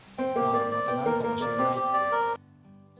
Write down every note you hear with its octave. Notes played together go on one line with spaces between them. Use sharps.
C4 G5
A#3 G4
A#3 D5
D5
B3 G5
A#3 A#4
A#3 A#4
A#3 D5
C4 G4
G4
D5
A#4